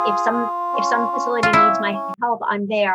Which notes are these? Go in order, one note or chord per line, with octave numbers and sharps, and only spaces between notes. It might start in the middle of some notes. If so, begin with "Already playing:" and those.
Already playing: F4 G#4
F4
C#4
C#4
F4
C#4 E4
C#4